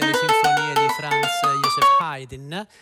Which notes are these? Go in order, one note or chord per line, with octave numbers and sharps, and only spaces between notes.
D#4
B4
A4
F#5
A#4
A4
B5
A4
F5
D#6
D6
C#5